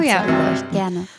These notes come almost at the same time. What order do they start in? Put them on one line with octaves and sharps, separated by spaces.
G#3 F#3 C3 G2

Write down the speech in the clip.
oh, ja. zu beleuchten. Gerne.